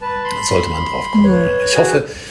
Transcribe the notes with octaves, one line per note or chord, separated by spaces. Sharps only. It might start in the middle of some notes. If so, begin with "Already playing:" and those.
B4 A5
B5 C6
B4 C#5
F#4 G#4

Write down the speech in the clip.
sollte man drauf kommen. Mhm. Ich hoffe,